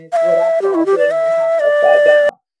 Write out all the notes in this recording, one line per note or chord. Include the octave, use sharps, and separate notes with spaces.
F5
E5
G4
E4
G4
D5
E5
D5